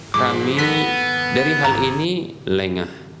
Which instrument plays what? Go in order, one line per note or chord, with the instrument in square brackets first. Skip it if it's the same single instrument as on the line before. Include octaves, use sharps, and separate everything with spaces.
[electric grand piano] G#2 F3 G#3 [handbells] D6
[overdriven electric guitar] B3 [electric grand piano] A4 A#6 [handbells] B6
[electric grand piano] G#1 [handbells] A#5